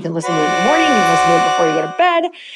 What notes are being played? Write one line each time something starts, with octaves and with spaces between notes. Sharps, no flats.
F#4 C5 D5